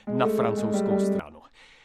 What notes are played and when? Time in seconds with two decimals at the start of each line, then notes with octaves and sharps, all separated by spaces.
0.07 G#3
0.23 A3
0.40 A3
0.57 G#3
0.74 G3
0.90 G3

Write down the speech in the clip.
na francouzskou stranu.